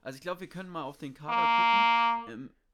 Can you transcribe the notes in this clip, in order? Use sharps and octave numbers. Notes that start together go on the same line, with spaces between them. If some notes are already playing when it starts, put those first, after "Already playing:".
A#3